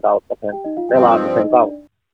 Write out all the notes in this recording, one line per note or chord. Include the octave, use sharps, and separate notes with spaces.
G4 G5
D#4 D#5
F4 F5
G2 F3 C4 G4 G5
F4 F5
D#4 D#5
D4 D5
D#4 D#5
D#4 D#5
D4 D5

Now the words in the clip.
kautta, sen pelaamisen kautta.